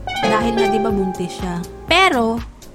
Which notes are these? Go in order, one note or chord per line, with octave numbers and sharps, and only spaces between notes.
F#5
G5
C#3 F3 A3 G#4 G#5
G4 G5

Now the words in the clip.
dahil nga 'di ba buntis siya. Pero